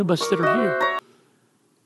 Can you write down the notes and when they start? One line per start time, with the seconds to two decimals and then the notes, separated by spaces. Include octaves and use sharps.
0.21 A#4 C#6 D6
0.43 F#4 D#5 E5
0.58 C5
0.81 C#5 A#5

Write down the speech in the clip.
of us that are here?